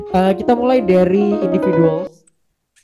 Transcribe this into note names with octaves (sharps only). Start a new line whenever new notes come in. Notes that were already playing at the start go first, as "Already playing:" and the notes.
Already playing: G#4
F#4
F4
D#4
C#4
D#4
F4
F#4
F4
D#4
C#4
D#4
B4
B4
C#5